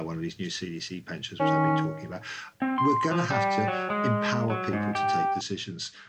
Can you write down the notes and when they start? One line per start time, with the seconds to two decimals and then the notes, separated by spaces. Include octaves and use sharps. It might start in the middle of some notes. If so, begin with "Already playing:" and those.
1.39 D#3 C#4
2.62 C4
2.78 C6
3.11 F3
3.30 G3
3.68 F#3
3.90 G#3
4.50 F#3
4.73 G#2
4.95 G4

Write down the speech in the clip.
one of these new CDC pensions, which I've been talking about. We're going to have to empower people to take decisions